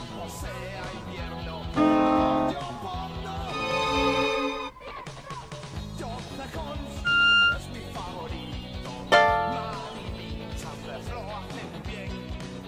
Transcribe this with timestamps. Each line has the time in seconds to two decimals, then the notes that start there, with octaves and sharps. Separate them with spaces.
1.76 A3 C4 D#4
3.51 C#4 A4 C5 D#6
7.07 F6
9.12 A4 D5 F5